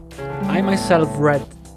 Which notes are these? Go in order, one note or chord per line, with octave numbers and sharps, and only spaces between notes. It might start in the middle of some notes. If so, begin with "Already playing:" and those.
C#3
D3
G3
B3
A2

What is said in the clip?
I myself read